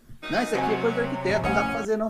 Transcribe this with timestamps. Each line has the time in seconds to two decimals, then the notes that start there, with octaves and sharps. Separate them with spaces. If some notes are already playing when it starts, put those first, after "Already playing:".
0.23 F#2 D#4
0.55 C3 F#3 C5 D#5 G#5
1.28 A#2 C#3 F3 F#3
1.44 A3 C#4 E4 C#5 D#5 F#5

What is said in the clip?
Não, isso aqui é coisa do arquiteto, não dá pra fazer, não.